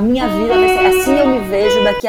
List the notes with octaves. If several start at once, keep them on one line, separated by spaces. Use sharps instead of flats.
D#4
F#4
F#4
D#4
B4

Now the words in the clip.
minha vida vai ser assim eu me vejo daqui